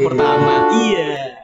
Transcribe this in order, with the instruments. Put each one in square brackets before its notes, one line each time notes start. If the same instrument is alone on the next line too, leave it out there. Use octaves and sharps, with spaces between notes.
[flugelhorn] D4 [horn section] F4 F#4 [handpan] A4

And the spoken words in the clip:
Iya. pertama. Iya.